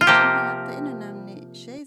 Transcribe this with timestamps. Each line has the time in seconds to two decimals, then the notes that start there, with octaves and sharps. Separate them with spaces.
0.01 F4
0.07 C3 F3 A#3 G4